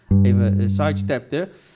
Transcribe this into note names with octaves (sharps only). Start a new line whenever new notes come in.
G2